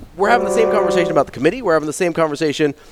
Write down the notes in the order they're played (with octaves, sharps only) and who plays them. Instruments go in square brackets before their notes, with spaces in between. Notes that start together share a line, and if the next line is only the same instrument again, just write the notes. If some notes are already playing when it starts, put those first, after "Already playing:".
[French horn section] G3 F#4 C5 D5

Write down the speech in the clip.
We're having the same conversation about the committee. We're having the same conversation